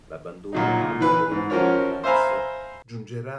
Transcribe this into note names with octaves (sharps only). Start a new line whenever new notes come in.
A#2 F#3 D#4
A#2
E3 B4
G#2
F3 C#4 F#4 A#4 C#5
C5 E5 F5 G#5 A#5 B5